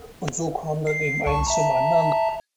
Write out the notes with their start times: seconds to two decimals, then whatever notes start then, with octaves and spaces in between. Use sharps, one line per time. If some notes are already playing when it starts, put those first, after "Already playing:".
0.87 C7
1.26 C2 A5 C#6
1.47 E5 A5 A#5